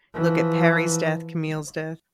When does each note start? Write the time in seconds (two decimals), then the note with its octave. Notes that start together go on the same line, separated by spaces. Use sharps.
0.14 E3 F3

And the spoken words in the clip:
look at Perry's death, Camille's death?